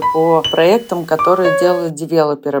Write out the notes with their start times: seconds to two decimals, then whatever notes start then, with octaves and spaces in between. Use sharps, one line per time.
0.02 B5
0.44 F#7
1.19 D6
1.45 C#5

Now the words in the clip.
по проектам, которые делают девелоперы.